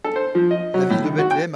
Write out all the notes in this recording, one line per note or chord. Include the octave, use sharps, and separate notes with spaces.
A4
C5
F3
D#5
F#3
A2
D#3
F#4
G5